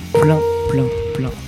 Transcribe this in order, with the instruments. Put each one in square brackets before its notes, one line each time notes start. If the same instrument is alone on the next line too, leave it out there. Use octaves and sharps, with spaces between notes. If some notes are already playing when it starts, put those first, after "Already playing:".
[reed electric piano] A#4